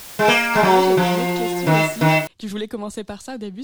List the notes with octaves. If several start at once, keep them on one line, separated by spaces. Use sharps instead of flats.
G#3
A#3
G#3
F#3
F3
D#3
D#3